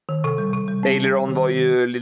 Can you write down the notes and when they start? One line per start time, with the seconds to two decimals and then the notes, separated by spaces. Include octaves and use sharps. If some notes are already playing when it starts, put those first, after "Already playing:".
0.09 D#3
0.24 C3
0.38 G3
0.53 C3
0.68 G3
0.83 C4
0.98 G3
1.13 G3
1.28 D#3
1.43 D#3
1.56 D#3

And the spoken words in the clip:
Aileron var ju